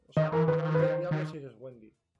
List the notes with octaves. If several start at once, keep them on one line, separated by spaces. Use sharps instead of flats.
D#3 D#5
E3 A#4
D#3 B4
B4
C5
D#3